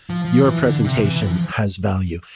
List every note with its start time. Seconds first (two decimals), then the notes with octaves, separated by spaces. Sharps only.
0.10 F3
0.25 F3
0.44 E3
0.65 D3
0.85 C3
1.05 E3
1.26 F3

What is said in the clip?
your presentation has value.